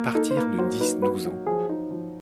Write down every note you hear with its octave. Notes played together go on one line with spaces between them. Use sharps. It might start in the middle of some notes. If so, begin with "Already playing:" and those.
Already playing: A#3
D#4 A4
C5
A#3 B4
F#3 C5
D#4 B4
F#3 B4
F#3
F3 G#4
D#4
F3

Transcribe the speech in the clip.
partir de 10-12 ans.